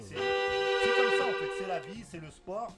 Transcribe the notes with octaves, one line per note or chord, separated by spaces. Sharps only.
G4 B4